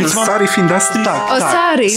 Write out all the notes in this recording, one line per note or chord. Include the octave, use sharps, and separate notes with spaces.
G4 E5
G#3 A#5
F4 F#4